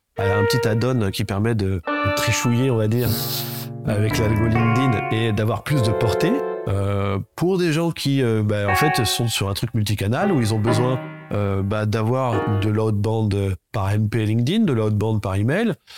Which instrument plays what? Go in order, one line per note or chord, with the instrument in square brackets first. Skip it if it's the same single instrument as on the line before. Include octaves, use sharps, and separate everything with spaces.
[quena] A#4
[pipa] D4 [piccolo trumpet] D5 [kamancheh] E6
[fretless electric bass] A#2 C#3
A2
[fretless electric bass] E2 B2 D3 [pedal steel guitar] E4
[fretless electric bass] C#3 [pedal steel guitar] F4 F#4
[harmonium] E3 F#3 F4 A4 C5
[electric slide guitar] F#4 [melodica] C#5 G5 G#5
[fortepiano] C#2 G4
D#3 F#3 D#4 G4 D#5 B5
D#4 F4 F#4 G#4 A#4 G#5